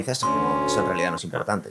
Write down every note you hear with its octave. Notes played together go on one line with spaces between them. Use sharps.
D2 C#4 C6